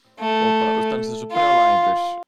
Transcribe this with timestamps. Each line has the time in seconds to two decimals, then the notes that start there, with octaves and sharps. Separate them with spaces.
0.20 A3
1.32 F4